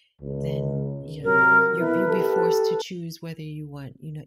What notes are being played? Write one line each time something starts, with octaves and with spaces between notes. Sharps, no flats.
C#2
C3 F#3 A#4
B2 E4 B4
G4 A4